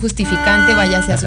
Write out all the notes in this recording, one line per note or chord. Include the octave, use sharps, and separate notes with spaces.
D4 F#6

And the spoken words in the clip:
justificante, váyase a su